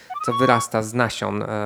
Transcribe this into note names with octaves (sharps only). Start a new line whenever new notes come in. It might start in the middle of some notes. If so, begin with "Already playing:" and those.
F#5
D6
D#6
E6
C#6